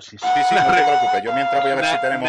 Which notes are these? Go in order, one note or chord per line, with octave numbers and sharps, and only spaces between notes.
F#5
F5
F5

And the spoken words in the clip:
Sí, sí, sí no te preocupes. Yo mientras voy a ver si tenemos.